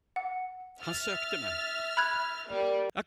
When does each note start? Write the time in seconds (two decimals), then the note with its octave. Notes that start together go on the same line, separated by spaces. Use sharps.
0.16 F#5
0.80 E5 F6 A6
1.97 B5 F#6 G#6
2.48 G3 A#3